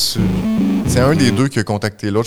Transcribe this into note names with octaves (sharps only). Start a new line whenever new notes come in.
G#1 F#3
A3
G3 A3 C#4
B1 F2 B2 D3
G2